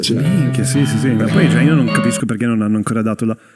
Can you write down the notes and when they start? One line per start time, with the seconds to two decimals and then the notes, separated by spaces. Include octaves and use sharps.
0.25 C3
0.74 A2 D3
1.30 E3 F#3 A#3 D4
1.88 G#3 C#5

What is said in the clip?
cioè, Minchia, sì, sì, sì. Ma poi cioè, io non capisco perché non hanno ancora dato la,